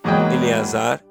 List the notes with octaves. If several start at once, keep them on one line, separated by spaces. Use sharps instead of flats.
E2 G#2 F#3 A#3 D#5 G5